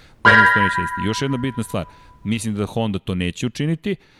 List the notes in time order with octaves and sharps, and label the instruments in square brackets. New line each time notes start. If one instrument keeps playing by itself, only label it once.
[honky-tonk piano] B5 F6 G6 G#6 A#6 B6